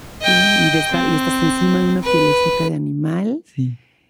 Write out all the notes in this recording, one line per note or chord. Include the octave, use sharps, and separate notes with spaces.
D#5 G5
C4
B4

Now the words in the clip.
¿eh? y de estar, y estás encima de una pielecita de animal sí.